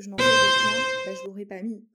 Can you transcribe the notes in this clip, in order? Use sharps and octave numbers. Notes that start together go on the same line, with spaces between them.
C5